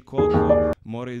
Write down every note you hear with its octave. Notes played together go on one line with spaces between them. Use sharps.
D#2 G#4
D#2
D5